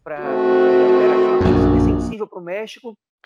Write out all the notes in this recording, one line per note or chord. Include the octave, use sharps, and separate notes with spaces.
D#3 A3 C4 F#4
A#1 F#2